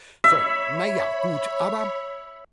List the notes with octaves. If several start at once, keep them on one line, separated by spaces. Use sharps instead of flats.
C#5 E5 B5